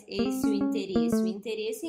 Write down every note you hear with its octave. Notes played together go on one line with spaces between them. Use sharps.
A#3
C4
C#4
C#4
A#3
A3